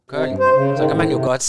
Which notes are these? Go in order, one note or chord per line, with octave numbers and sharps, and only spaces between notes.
C3
G2
C5
C#3
D#3
A2
C3